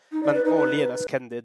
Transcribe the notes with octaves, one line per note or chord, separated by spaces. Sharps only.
D#4
D5
B4
D#4
B4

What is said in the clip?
men og Lianes Kennedy.